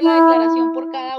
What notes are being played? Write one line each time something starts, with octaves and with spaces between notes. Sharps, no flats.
E4